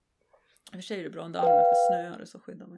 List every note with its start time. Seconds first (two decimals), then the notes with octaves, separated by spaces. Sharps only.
1.39 G5
1.43 B4
1.47 F5